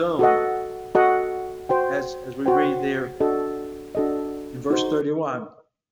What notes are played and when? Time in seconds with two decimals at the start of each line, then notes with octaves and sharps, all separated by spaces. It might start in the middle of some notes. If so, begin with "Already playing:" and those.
0.19 F#4 A4 D#5 F#5
0.95 F#4 A4 D#5 F#5
1.69 F#4 C5 G5
2.46 F#4 C5 G5
3.20 D4 F#4 A4 D#5
3.95 D4 F#4 A4 D#5
4.70 D#4 F#4 C5